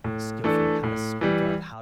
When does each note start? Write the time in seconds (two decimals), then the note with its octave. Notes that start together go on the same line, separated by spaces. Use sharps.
0.04 A2
0.44 E3 A3 D4 A4
0.83 A2
1.21 E3 G3